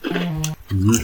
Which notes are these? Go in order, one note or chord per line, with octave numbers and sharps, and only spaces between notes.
F3
D#3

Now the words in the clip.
Mm.